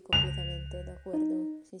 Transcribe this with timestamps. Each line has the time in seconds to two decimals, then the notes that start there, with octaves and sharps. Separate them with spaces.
0.13 C#2 F7
1.13 D#4